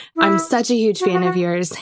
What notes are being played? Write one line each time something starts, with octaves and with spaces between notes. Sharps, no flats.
E4
F#4
F#4
F#4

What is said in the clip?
I'm such a huge fan of yours.